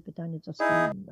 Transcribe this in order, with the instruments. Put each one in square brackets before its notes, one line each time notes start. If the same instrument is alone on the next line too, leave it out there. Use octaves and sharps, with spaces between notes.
[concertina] D#4 E4 G#4 [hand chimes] D#5